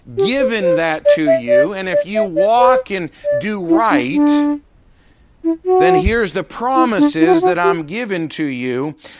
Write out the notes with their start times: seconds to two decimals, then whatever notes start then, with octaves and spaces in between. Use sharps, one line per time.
0.17 G4
0.39 C5
0.62 C5
1.05 D5
1.27 E5
1.48 D5
1.93 D5
2.15 E5
2.36 D5
2.58 C5
3.25 D5
3.69 E4
3.90 D4
4.12 D4
5.44 E4
5.65 F#4
6.75 E4
6.98 D4
7.20 E4
7.26 F#4
7.34 E4
7.41 F#4
7.63 G4